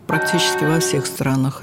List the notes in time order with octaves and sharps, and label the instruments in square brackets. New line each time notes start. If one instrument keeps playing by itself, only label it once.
[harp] F#2 D#3 [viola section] F#4 [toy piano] A5 [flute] G6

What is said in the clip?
практически во всех странах,